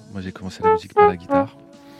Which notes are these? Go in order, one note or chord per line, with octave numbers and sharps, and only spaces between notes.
A4
G#4
C#4